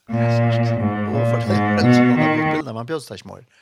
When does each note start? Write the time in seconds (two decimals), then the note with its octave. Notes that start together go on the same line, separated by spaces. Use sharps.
0.11 A#2
0.80 G#2
1.14 A#2
1.49 G#2
1.83 B2
2.18 D#3